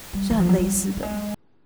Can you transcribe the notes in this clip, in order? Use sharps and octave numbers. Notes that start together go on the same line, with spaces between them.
G3
E3
F3
F#3
G3
G3
G#3